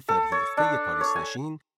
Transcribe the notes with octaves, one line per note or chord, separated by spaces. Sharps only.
A4
C#5
D4
C#5
G#5